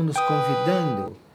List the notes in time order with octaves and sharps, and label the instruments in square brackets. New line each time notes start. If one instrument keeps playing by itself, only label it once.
[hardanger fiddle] B4 [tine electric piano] G5 D#6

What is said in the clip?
nos convidando